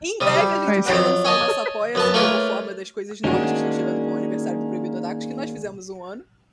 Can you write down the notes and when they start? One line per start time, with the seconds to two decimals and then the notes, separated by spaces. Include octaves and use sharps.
0.21 C3 G3 D#6
0.34 G3
0.88 F2 F#3
1.25 C#5 D#5 G#5 A5
1.95 F#2 B3 A5
2.14 A3 A#3 F4 A#4 B4 C#5
3.24 D#3 G#3 A#3 C#4 D4 F#4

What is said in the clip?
Em breve a gente é vai lançar o nosso Apoia-se como forma das coisas novas que estão chegando com o aniversário do Proibido Otakus, que nós fizemos um ano.